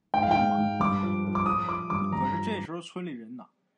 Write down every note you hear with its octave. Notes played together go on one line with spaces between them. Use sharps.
G#2 G5
F5
G5
G#2
G#2
G2 D6
F3
F3
D6
F3 D#6
F3 D6
G2 D6
G2 A#5
F3